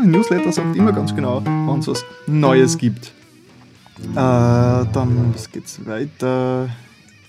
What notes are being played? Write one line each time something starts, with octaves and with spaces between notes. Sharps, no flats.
A#4
D#4
E3
G#2
D#3
B4
E3
F2 A2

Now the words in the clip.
Newsletter sagt immer ganz genau, wann es was Neues gibt. Äh, dann, was geht's weiter?